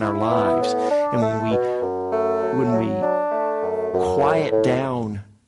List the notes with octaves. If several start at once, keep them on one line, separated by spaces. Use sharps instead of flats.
E4
B3
A2
D4
A3
B2
F#2
A3
F#3
F#3
D4
A3
F#2
F#2
A2
A2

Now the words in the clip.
our lives. And when we, when we quiet down